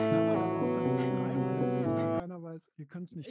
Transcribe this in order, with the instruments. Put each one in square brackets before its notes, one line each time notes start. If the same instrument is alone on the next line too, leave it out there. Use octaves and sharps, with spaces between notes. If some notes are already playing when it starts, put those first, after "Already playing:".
Already playing: [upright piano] A2 [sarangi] A3
[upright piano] E3
[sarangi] F#3 [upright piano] F#4
[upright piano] B3
C3
G3
[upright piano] C3 [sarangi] F#3
[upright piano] B3
[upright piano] A2 [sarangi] E3